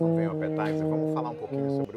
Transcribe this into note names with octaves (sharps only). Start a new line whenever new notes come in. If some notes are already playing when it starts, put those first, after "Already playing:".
Already playing: E3
D#3
C#3